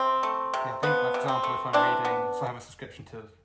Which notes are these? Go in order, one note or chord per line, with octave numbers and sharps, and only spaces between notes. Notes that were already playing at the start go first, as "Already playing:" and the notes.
Already playing: C3 C4
A3
C3
F3 B3
C3
C4
A3
E3 C4 D4
B3